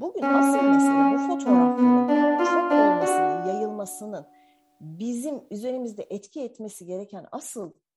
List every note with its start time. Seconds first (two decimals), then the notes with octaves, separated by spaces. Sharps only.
0.22 C#4
0.53 C#4
0.84 C#4
1.47 B3
1.78 B3
2.09 D4
2.39 F4
2.70 D4
3.02 F#4